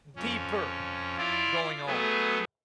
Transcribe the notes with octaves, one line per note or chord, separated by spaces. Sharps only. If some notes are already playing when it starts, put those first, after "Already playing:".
F2 C#4
E4 F4 D5
F#3 A3 B3 G#4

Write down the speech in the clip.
deeper going on.